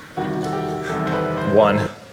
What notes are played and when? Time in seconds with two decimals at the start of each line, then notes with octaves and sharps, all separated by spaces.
0.17 E2 C3 D#3 G3 F#4
0.45 A4
0.53 G4
0.89 E2 C3 D#3 G3 A4
1.06 C5
1.13 B4
1.37 C5
1.61 D#3 F#3 A4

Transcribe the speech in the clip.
One.